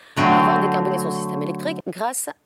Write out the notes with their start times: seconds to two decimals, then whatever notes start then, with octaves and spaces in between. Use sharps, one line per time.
0.16 D3 F#3 A3 C4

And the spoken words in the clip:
à avoir décarboné son système électrique grâce